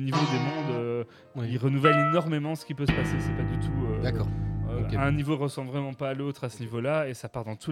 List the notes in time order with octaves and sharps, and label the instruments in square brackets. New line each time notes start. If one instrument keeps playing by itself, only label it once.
[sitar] D#3 D#4 F#4
[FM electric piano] E5
[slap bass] G#1 G2 E3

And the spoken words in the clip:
niveaux des mondes, Oui. ils renouvellent énormément ce qui peut se passer. C'est pas du tout. D'accord. Un niveau ressemble vraiment pas à l'autre à ce niveau-là, et ça part dans tous